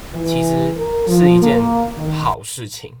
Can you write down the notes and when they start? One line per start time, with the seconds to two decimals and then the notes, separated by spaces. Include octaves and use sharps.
0.14 E3
0.77 A#4
1.07 F3
1.42 A#3
1.97 D#3